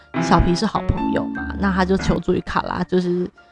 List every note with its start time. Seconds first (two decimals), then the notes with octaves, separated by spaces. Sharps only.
0.14 C3 E3 F3
0.76 F#3
0.97 A3 C#4 E4 A5
1.35 D2 G6
1.99 C2 D#3 E3 A3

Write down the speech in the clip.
小皮是好朋友嘛，那他就求助于卡拉，就是